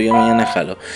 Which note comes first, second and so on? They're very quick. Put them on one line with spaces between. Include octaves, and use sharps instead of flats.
B5 F5 F#5